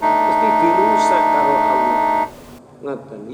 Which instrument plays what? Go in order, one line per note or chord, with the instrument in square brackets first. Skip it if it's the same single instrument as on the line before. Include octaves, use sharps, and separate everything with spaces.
[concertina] A3 D4 D#4